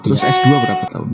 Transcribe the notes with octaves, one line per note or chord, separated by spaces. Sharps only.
F#4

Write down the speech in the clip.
Terus S2 berapa tahun?